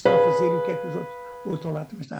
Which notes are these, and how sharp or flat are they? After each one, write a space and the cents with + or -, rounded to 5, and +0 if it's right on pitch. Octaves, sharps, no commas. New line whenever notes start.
G#4 +0 B4 -10 F5 +0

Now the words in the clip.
estão a fazer e o que é que os outros, o outro lado também está